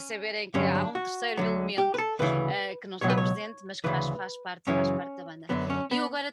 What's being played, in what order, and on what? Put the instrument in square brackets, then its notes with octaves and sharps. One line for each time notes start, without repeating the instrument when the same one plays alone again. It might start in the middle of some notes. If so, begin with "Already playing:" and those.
Already playing: [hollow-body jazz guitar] C#4
G2 D3 F#3 C#4
D4
F#4
D2 D3 F#3
G4
B4
A4
D2 C#3 E3 B4
C#2 B2 F#3 C#5
B4
C#5
D2 C#3 E3 B4
F#2 C#3 E3 C#4
F#2 D3 F#3 B3
C#4
B3